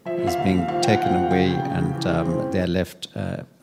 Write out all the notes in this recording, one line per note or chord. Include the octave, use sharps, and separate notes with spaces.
F3 E5
F5
D#2
F3 F5
G5
F#5
F3
F#5
C#3 G5
C#3
E3
C4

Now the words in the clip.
is being taken away and um, they are left uh,